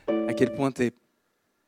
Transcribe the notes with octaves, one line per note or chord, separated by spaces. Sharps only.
A3 E4 A4 D5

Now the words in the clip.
à quel point tu es,